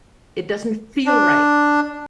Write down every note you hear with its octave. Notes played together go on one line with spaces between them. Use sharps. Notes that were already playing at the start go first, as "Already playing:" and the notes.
D4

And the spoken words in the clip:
It doesn't feel right.